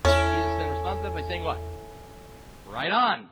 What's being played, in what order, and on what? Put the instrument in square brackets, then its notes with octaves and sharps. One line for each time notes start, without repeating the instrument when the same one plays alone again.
[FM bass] E2 [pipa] C#4 [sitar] E4 A4